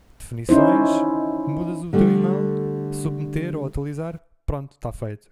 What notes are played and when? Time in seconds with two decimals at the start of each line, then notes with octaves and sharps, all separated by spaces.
0.49 C#4 D#4 E4 C5
1.93 D3 G3 A3